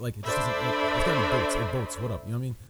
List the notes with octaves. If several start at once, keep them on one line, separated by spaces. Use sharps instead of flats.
D4 A4 C5 D5 E5 B5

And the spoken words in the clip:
Like, it just doesn't, like, it's got to be Boats. Hey, Boats, what up? You know what I mean?